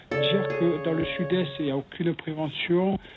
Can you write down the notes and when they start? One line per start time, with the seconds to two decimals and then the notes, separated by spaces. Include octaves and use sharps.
0.11 C#3 A4 C#5 D5
0.50 G#4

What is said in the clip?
dire que dans le sud-est il n'y a aucune prévention,